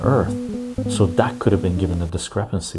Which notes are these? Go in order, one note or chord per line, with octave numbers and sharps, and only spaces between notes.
G#2 C4
B3
G#3
B3
G#2 C4
B3
G#3
B3
C4
G#2 B3
D4